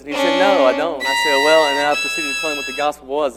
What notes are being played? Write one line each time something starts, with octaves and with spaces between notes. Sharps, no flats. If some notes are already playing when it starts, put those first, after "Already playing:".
C#4 D4
A#5 B6
E6 G#6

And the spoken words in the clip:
And he said, No, I don't. And I said, Well, and then I proceeded to tell him what the gospel was.